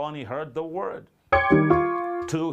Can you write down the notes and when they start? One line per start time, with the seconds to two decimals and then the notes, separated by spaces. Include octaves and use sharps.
1.32 C#5 G5 C6 D6 G#6 C#7
1.50 D#3 G3
1.70 F4 C#6